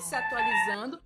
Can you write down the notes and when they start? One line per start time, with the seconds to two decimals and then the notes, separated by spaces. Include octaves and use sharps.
0.14 A5
0.39 A5
0.51 A#5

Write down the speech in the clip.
se atualizando.